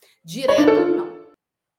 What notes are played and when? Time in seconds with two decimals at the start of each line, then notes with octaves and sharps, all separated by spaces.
0.48 C#5
0.58 D4
0.67 A4
0.77 F4